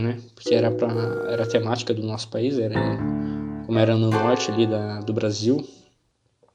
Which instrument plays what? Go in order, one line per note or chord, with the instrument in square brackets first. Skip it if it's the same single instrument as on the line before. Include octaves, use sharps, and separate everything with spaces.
[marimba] D#4 F#4 B4
[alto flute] A#4
[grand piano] A1 E3 G3 C4 A#5 A6
D2 A2 D3
E4 D#5
[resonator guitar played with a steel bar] C4 D4 F#4 G#4 A4 C5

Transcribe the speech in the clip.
né? Porque era para era a temática do nosso país, era como era no norte ali da, do Brasil.